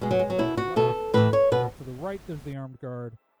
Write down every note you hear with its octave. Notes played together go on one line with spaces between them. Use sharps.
B2 G#3
F#3
G#3
F#3
B2 E4
F#4
B2 A4
A2 E3 B4
C#5
B2 B4